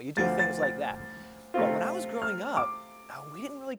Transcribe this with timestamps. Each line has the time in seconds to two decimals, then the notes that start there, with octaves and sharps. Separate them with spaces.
0.17 D2 D3 F3 C4 A6
0.39 A6
0.63 A6
1.54 C3 A3 C4 F4
2.22 F6
2.57 D6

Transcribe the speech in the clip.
you do things like that. But when I was growing up, uh, we didn't really